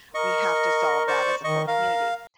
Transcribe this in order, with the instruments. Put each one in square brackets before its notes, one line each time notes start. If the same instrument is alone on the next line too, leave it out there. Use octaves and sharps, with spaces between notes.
[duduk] A#4 [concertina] D#5 C#6
[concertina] C5 D5 C#6
[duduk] D#3 [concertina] D#5 C#6
[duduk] A#4 [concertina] F5